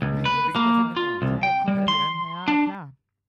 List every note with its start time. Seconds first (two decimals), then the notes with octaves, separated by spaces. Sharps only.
0.02 C#2
0.25 B4
0.56 A#3
0.97 F4
1.22 C2
1.43 G5
1.68 G3
1.88 C6
2.48 D4